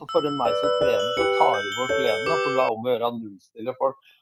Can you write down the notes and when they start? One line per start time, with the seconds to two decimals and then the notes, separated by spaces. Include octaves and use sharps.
0.09 E6
0.27 E6
0.45 B4 D5 E6
0.63 B4 D5 E6
0.81 B4 D5 F#6
1.00 F#7
1.17 G4 B4 C#7
1.35 C#7
1.54 G6
1.72 G7
1.89 A4 C#5 G6
2.07 C#7
2.26 G4 B4 D6
2.44 D6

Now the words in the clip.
Så For meg som trener så tar det bort gleden. For du er om å gjøre å nullstille folk.